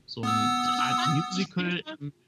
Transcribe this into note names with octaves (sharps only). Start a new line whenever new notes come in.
B3 D#6 E6